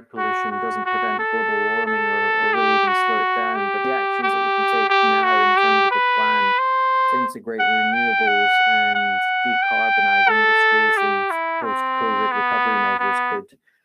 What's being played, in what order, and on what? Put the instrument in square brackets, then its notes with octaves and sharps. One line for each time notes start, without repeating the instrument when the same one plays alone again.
[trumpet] F#4
F#4
F#4
A4
A4
G4
F#4
G4
G4
G4
F#4
G4
B4
C5
F#5
G5
F#5
F#5
G5
A4
G4
E4
C4
B3
B3